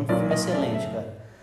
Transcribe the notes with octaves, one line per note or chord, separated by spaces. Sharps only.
B1 A#2 F#3 A#3 D5
D#5
F#2 C#3 F#3 A3 D5
E5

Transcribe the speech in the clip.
um filme excelente, cara.